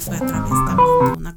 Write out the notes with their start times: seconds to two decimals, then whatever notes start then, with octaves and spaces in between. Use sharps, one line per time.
0.07 C2
0.21 C4
0.34 G#2
0.51 C3
0.67 F#2
0.78 B4
1.00 C3